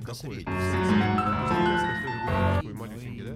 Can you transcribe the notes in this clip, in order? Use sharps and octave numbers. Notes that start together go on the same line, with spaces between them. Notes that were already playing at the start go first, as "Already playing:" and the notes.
F#2
F#3
G#2
F#5
E6
D2
F3
F#6
A#6
A5
F#1
D5